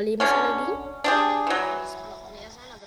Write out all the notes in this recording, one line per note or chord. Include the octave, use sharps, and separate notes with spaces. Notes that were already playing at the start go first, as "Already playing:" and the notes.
B2 D3 C#4
D4 G4 G#4
E3 F#3